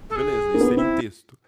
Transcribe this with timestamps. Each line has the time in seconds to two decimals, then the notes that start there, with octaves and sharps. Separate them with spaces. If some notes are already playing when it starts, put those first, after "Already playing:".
0.10 A4
0.15 G#4
0.54 A#3
0.61 B3
0.76 C4 E4